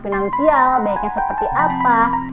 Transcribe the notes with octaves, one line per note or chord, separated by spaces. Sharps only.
C6
B5
A#5
F#5
G#5
G5
A5
B5
B5
A#5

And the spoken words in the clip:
finansial baiknya seperti apa